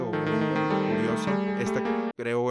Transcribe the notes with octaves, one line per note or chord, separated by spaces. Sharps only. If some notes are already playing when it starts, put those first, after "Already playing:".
Already playing: F3
D#3 A4
D#3
A3
D#3
C4
D#3
G3 A4
A3
A3
G3 G#4
G#4
G3 A3
A#3 G#4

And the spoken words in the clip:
o muy curiosa. Esta creo